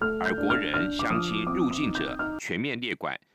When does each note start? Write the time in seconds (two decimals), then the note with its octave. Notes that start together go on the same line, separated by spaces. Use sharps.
0.01 A3 F6
0.25 G6
0.38 D4
0.50 F6
0.74 D4 F6
0.99 D6
1.10 F3 D#6
1.47 C4 D6
1.71 D#6
1.83 D#4
1.95 G6
2.19 D#4 F6